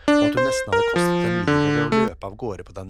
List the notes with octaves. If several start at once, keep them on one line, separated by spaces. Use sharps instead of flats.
D4
C5
A#4
F3
D3
A3